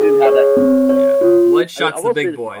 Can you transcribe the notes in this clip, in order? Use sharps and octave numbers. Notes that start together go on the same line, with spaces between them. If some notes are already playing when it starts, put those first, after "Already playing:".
Already playing: G#4
C#5
C4
C#5
F4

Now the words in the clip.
Didn't have that. yeah, Bloodshot's I the big boy.